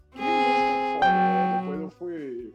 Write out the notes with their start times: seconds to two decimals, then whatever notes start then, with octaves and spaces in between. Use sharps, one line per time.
0.17 C4 G#4
1.02 F#3 G5